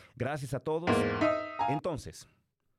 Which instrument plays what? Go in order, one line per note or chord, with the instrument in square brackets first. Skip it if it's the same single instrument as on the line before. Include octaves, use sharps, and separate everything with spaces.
[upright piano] E2 G#2 [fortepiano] A#3
[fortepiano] D#4 [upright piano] E5 D#6
[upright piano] F5 G#5 A#5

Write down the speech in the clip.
Gracias a todos. Entonces,